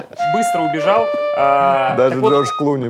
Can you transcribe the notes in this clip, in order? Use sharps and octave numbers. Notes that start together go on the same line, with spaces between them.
F5
D5
C#5
D#6